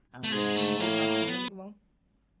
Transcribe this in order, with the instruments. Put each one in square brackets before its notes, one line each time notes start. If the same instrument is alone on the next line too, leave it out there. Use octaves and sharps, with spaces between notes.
[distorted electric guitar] A3
[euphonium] G#2 [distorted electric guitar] G#3
[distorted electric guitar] A3
[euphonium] A2 [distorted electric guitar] A#3
[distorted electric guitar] B3